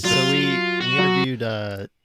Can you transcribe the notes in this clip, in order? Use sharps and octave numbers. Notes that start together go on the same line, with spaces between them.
F#3 F4
F#4
F#3